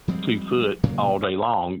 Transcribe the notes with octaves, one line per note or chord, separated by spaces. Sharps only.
F3 G3 G#3 C4
A#2 C#3 F#3 A#3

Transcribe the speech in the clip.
two foot all day long.